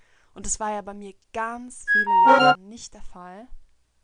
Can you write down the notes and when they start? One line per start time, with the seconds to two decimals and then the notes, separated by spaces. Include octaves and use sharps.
1.87 G#6
2.07 A#5
2.26 C4 C#4 A#4
2.38 D3 C4 F#5 F6